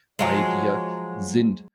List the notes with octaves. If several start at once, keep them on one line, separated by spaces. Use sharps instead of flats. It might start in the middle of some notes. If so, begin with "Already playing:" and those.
F3 F#3 G#3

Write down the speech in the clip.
bei dir sind.